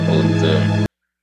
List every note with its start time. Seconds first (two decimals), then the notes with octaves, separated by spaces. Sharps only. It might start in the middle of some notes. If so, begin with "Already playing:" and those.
Already playing: G#2 E3 G#3 G#5 A5
0.30 G#5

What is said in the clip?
Und ähm,